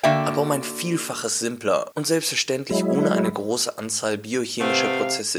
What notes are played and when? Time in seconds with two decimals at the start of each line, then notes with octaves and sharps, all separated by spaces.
0.03 D3 A#3 F#4 D5 E5 G5
2.71 F#3 G#3 E4
4.60 C3 A3 B3 C4 F5